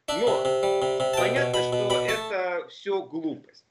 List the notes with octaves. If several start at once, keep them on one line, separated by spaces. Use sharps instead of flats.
D4 E5
C3
C3
G3
C3
C3
A5
B2 G5
B2
B2 B5
B2
B2 B5
A3 A5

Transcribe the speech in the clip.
Но понятно, что это все глупость.